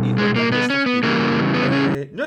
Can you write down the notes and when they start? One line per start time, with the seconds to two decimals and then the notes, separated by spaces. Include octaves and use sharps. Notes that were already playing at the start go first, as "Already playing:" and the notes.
Already playing: B2 G3
0.18 G#3
0.36 A#3
0.52 B3
0.70 C#4
0.86 B3
1.03 C#3 E3 G3 A#3
1.54 B3
1.72 C#4